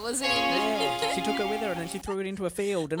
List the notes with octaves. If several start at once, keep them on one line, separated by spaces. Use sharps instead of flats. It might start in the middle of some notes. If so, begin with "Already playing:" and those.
C#4 F4 G#4 C#5
C#4 F4 G#4 F5
C#4 G4 F5